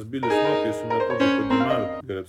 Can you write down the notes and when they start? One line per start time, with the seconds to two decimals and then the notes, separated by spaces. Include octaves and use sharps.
0.23 A#4
0.30 D#4 G#4
0.45 A#4
0.90 A#4
1.00 C5
1.10 C#5
1.20 C#4 C5
1.50 C4 A#4
1.60 F5
1.70 D#5